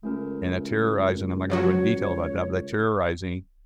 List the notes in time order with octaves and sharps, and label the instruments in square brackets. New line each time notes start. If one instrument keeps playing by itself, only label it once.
[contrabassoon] C#2 [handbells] A3 C#4 A#4
[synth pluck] F3 F#3 F#4 [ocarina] C#5